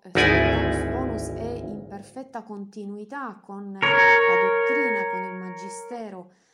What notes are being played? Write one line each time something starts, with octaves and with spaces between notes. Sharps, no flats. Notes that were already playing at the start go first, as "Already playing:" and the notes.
G#1 D2 D#4 E4 D5 G#5
A#4 C#5